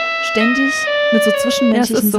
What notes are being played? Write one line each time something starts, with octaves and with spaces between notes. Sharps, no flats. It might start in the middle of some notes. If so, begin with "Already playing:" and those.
Already playing: E5
D#5
D5
C#5